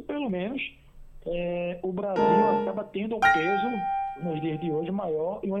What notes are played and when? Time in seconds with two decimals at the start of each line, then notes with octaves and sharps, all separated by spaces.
2.16 F#1 D2 G#3 A#4 A5
3.22 G5 F6 A#6